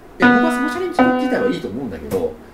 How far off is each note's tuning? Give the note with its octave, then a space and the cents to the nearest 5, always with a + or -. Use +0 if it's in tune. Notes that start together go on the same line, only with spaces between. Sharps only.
B3 -15
B3 +40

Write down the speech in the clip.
いや僕はそのチャレンジ自体はいいと思うんだけど、